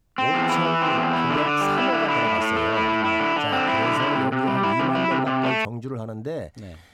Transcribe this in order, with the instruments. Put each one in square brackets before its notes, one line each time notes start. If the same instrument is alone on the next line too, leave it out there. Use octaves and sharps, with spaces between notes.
[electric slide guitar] C4
E2
E4
E3
C4
E2
E4
D3
D3
G3
E4
D3
E4
A2
A2
A3
E4
A2
E4
D3
D3
C4
E4
D3
E4
C3
C3
G3
E4
C3
E4
C3
C3
A3